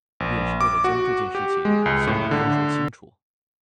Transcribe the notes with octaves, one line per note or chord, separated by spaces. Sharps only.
A#1
D6
F#4
G4
G#3
C#2
A2
D3